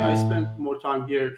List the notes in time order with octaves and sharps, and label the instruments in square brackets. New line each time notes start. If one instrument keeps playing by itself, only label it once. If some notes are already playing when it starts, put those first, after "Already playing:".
Already playing: [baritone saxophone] A2